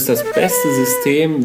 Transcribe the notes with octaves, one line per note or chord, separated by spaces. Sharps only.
D5
A4
D#5
F#5
B4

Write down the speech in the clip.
ist das beste System.